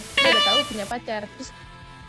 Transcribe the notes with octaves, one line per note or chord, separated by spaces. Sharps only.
C#5
E4
D5